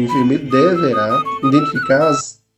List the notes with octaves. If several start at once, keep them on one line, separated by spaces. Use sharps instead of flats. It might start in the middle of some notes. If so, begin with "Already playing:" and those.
B5
D#6
E6
D#6
D#6
C#6
D#6
D#6
E6
F#6
E6
F#6
E6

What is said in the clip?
enfermeiro deverá identificar as